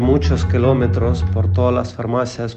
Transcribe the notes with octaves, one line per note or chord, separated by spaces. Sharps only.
E2
E2
F#2
C#3
F#2
E2
F#2